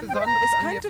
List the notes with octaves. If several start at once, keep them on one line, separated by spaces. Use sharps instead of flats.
G5
C5
E5
A#5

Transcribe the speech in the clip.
Besonderes Es könnte